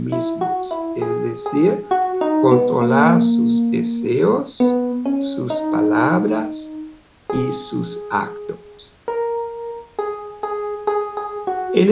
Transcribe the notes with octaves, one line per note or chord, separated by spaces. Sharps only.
E4
F#4
E4
G#4
G#4
F#4
D#4
B3
A#3
B3
C#4
D#4
G#4
A#4
G#4
G#4
G#4
G#4
F#4